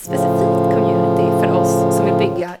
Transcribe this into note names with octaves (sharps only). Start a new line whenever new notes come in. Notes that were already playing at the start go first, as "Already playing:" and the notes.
A2 C#3 F3